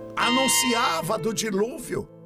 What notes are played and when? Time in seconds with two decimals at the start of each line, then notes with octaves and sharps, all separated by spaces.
0.20 A#5 C6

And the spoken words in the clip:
anunciava do dilúvio